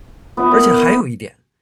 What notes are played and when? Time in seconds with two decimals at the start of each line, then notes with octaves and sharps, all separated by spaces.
0.37 B3 E4 F4
0.51 E4 A#4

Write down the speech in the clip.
而且还有一点，